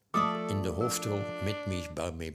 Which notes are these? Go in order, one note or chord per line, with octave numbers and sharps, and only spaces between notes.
F3 A3 A4 D5 D6 D#6
D4 A#4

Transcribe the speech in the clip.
in de hoofdrol met Mies Bouw-